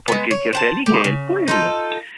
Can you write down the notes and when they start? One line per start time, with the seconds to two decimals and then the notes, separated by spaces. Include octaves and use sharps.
0.08 G#3 B3
0.31 C#5
0.53 C5 F#5 A5
0.86 G4
1.04 C#3
1.48 D#4 F4 A4